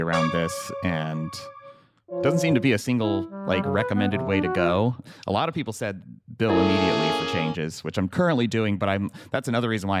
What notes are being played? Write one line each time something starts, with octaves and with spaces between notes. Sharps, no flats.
C#5 D6
F3 F4 C#5
E4
G3
G3
C#3
B4
B3
C3
D4
F#4
F4
A3 A#3 C#4 E4 G#4 A#4 D5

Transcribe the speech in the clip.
around this, and it doesn't seem to be a single like recommended way to go. A lot of people said bill immediately for changes, which I'm currently doing, but I'm that's another reason why I